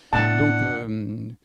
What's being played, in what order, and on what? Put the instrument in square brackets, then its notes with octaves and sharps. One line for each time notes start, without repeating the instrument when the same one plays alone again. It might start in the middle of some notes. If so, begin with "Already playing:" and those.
[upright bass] A2 B3 [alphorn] D4 [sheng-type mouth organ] F#5 [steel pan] A5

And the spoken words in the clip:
Donc euh,